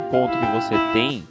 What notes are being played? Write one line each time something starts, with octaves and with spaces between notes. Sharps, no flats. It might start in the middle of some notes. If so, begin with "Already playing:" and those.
Already playing: F4 G4
F5
E4
G5
E4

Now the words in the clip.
ponto que você tem.